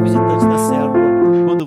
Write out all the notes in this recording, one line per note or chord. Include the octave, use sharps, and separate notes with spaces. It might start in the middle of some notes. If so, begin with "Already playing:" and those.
Already playing: A2 F3 F4
A3
A3
C4
F4
F3